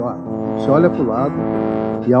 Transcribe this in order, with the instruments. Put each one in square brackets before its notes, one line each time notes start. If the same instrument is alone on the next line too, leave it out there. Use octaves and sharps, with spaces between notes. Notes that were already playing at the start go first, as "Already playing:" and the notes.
Already playing: [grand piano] F2 C3
E3
[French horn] A2 [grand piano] C3
[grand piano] C3
F2
C3
D2
E3
[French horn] A2 [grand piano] C3
[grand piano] G3
C3
A#3